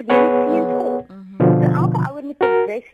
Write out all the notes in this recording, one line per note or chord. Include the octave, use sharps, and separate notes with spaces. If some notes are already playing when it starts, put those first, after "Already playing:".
B3 G#4 B4 C#5 F#5
B2 D3 F3
F#4 A#4